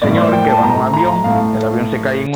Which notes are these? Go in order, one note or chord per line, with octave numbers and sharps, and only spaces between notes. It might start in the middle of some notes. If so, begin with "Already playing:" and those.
A2 G3 A#3 D5
C5
G5
A5
A2 A3 A#5
A#5
A2 A3 F5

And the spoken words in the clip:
señor que va en un avión, el avión se cae en